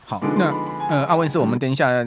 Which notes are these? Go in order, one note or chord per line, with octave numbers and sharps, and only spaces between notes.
D3 F3 G#3 B3 D#4 D6
C6
B5
B5
G#5
G5
D3 G3